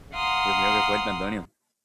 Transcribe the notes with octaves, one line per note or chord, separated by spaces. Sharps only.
F5 F#5 A#5 C6 D#6